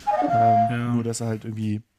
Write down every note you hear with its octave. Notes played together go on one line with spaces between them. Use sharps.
G#5
D#5
F#5
D4
F5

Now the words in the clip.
Ähm, Ja. Nur, dass er halt irgendwie